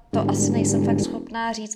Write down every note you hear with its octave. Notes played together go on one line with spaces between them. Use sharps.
E1 G#2 D3 G3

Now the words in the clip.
to asi nejsem fakt schopná říct,